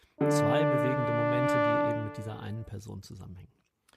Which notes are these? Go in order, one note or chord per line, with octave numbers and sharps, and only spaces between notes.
D3 D4